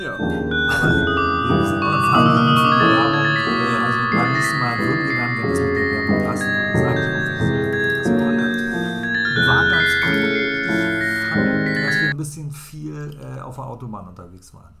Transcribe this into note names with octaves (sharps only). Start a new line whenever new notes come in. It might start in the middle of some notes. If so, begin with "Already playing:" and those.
Already playing: G6
D#2 C#3 F3 A#3 D4
F#6
F2 C#3 E3 A3
D#6
D6
G2 E3 G3
C#6
D6
D6
A#2 F3 A#3 D#4 D#6
E6
F6
D#6
C#6
D6
G#6
A2 E3 A3 C#4 E4 A6
G#6
A6
B6
A2 F#3 A#3
A2 E3 G3 C4 C7
A6
A#6
B6
D3 G3 B3 E4
C7
F2 C#3 F#3
A#6
G2 D3 G3 B3 D#4
G#6
C3 D#3 F#3 A3
G6
G#6
C3 E3 G#3
G#6
D3 F#3 A#3
G6
A2 F3 A#3
G#6
A6
F6
E2 C3 E3 G#3 F#6
G6
F6
B6
C7
C7
C#3 E3 A3 C#4 C#7
C#7
C#7
C7
A2 F3 A3 C#4 E4
A#6
G#2 D#3 G3 C4
B6
A6
G#6